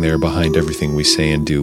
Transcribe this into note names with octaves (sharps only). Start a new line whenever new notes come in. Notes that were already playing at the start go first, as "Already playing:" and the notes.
Already playing: E4
G4
F#4
E4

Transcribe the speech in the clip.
there behind everything we say and do.